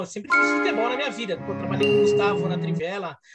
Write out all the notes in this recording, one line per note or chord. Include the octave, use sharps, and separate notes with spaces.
D4 F4 G#4 C6 F6 C#7
G#2 C#3
G#4 F7
E3 F#3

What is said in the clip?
Eu sempre fiz futebol na minha vida. Eu trabalhei com o Gustavo na Trivela